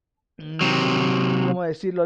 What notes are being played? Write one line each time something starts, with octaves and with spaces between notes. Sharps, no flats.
C3 F#3